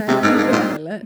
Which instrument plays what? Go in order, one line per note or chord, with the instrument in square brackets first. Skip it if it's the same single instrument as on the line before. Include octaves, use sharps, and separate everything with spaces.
[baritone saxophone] C3 [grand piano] G#3 C4
[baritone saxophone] G#2
[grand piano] A#3 D4
[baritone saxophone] G#2
[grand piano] C4 D#4
[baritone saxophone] A#2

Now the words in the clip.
nej, inte jag heller.